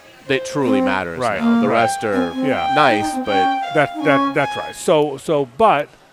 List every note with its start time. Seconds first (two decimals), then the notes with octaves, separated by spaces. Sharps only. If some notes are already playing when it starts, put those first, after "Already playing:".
0.26 C5
0.62 C4
1.37 A#3 F5
1.75 G5
2.12 C4 G#5
2.31 C4
2.50 G5
2.88 D#4
3.00 D#4
3.12 C4
3.25 C#4 G5
3.63 F5
3.94 D#4
4.00 C#4 G#5
4.38 G#5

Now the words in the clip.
that truly matters Right, now. The right. rest are Yeah. nice, but That that that's right. So so but